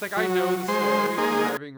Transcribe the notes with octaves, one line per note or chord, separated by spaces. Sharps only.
F#3
G#3 C5
A#3 D#4 G#4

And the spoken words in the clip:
like I know the story from having